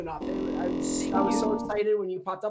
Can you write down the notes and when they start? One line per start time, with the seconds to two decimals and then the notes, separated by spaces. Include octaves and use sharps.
0.20 F1
1.14 E1 A#3 D4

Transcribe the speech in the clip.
enough. It, I'm I was so excited when you popped up.